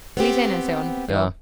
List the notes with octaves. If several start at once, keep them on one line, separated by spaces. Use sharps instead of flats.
B3 C4 G4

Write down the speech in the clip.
Kliseinen se on. Joo, Joo.